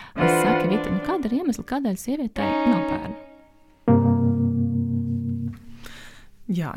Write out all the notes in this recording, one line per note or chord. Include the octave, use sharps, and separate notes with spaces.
D3 E3 F4 B4 C5 F#5
D4
C#4 D#4
G2 C3 A#3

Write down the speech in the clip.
Saki, Vita, nu kāda ir iemesla, kādēļ sievietei nav bērnu? Jā,